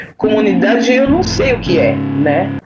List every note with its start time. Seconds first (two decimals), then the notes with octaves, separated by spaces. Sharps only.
0.24 A#3 C4 C#4
1.06 G1 F2 A2
1.66 G#2 C#3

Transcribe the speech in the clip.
comunidade, eu não sei o que é, né?